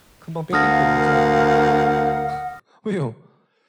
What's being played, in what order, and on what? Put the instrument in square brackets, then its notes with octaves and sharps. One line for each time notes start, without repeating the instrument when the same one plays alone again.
[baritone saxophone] D2 [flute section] A#4 F5 [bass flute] F#5 [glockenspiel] D#6 F6 A#6